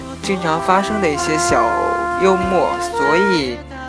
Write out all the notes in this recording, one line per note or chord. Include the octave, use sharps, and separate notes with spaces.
G4
F4
A#4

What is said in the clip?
经常发生的一些小幽默，所以